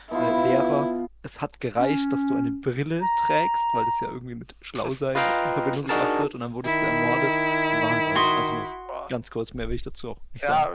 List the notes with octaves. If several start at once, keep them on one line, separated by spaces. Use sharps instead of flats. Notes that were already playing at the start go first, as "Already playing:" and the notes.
B2 B3 E4 F4
C#4
A#5
F4 B4 D#5 F5 G5 A#5
D4 D#4 F#4 G#4 A#4 A5
D#3 E4
F#4 C6 D#6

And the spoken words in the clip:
äh, Lehrer. Es hat gereicht, dass du eine Brille trägst, weil das ja irgendwie mit Schlausein in Verbindung gebracht wird und dann wurdest du ermordet. Wahnsinn. Also nur ganz kurz, mehr will ich dazu auch nicht sagen.